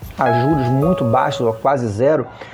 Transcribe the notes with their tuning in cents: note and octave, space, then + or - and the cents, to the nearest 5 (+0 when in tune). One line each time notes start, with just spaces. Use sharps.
E5 +0 G#5 +0
C#5 +0 D#6 +0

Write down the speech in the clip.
a juros muito baixos ou quase zero,